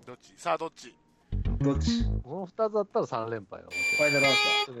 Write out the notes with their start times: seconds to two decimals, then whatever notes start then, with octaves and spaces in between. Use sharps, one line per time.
1.32 F#1
1.45 F#1
1.60 C#3
1.75 D#2
1.87 A#3
2.00 G#1
3.75 D7
4.24 G#4